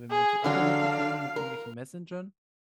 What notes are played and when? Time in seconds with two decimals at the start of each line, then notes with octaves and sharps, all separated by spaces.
0.10 G#4
0.44 D3 F#3 D4 F5
1.36 A#4